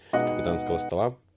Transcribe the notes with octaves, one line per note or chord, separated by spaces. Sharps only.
B2 G#3 B3 D#4 D#5 F#5